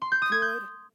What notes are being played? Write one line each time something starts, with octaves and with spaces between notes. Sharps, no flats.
C6
G6
D#6
G#6
G6